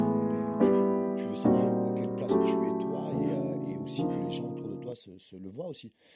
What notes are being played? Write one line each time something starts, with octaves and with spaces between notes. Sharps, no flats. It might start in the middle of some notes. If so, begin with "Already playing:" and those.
Already playing: A2 E3 G#3 B3
G3 B3 E4 G4
A#2 G3 C4 D#4 F#4
F#3 A3 C#4 E4 G4
C#3 E3 A3 D4 F#4
C#3 F3 A#3 D#4